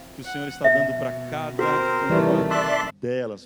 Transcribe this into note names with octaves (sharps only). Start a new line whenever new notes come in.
F#5
B2 E5
C4 F#4 A#4 C5
C3 D#3 E3 G3 A3
D5 E5 A5 C6 E6 F#6